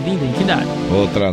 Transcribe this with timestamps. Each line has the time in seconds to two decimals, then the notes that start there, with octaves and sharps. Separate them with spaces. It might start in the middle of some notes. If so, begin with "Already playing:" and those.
Already playing: C3 E3 A3
0.33 D3 F3 B3 D4